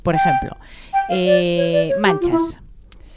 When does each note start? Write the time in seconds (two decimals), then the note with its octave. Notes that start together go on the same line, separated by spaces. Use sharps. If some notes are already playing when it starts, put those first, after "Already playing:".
0.13 G5
0.93 G5
1.09 F5
1.26 D5
1.57 C#5
1.73 D5
1.89 C#5
2.05 G4
2.21 F4
2.31 E4